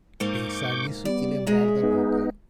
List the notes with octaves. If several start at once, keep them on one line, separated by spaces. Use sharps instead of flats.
G#2 A#3 C#6 D6 G6
G3 B3 D5
G#3 G#4 E5 A#5
B3 D#4